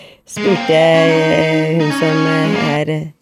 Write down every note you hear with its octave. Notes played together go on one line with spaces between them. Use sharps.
G#3
A#3
C4
C#4
D#4
D#4
C#4
D#4
C#4
G#3
A#3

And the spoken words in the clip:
Spurte jeg eh, hun som eh, er